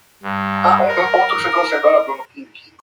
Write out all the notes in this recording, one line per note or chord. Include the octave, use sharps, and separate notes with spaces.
G2
A#4